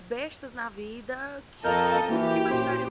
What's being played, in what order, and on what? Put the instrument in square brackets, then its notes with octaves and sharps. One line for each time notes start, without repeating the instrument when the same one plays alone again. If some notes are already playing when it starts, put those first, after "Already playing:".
[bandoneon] F2 A#4 G6 [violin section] A4 D#5 [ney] F5
[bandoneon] E3 [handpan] A#3 E4 [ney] F#4 [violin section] G4
[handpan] A#2 C#4 [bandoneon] C5